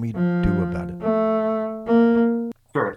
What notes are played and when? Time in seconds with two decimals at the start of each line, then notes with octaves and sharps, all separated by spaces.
0.15 F3
1.01 A3
1.87 A#3